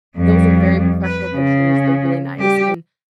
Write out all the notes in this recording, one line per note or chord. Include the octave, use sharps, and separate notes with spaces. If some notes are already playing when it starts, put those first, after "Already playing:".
F2 G3
B4
C#3
G3 G4